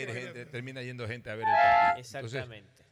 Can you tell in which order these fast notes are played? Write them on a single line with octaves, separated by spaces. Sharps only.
A5 G#5 E5 F5